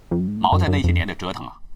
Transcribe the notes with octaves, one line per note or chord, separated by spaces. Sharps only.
F2
F#2
G#2
A2
F#2
F#2
F2